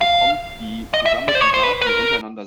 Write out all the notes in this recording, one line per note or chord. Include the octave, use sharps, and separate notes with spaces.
F5
D#5
E5
D5
C5
C#5
C5
B4
B4
A#4